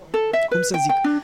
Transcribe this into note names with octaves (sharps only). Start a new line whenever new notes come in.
A4
E5
B4
G5
G5
D4